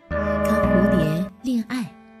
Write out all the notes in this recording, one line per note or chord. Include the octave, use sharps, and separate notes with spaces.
D#2 G#3 D5
B1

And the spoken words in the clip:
看蝴蝶恋爱，